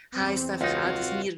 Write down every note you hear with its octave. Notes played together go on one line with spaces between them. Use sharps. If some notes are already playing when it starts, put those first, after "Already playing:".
E2 C4
C#2 D#4 F4 F#4